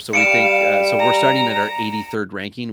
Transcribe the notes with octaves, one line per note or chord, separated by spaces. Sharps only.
G3 F5 C#7 D7 E7
A#5